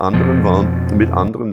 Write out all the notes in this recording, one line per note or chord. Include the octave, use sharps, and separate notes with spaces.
F2 B2 F3